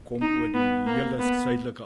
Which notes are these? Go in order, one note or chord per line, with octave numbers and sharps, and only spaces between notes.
D#4
B3
A#3
B3